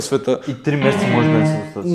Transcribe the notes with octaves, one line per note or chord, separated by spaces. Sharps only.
G#3
G2
G3
D#3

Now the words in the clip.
в света. И 3 месеца може да не са достатъчно.